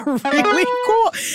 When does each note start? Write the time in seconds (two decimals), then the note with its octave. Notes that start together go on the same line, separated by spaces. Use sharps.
0.25 C#4
0.31 D5
0.38 B3
0.44 G#4
0.51 B4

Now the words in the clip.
really cool.